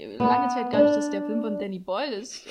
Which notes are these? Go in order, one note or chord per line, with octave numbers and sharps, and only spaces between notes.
B3
D4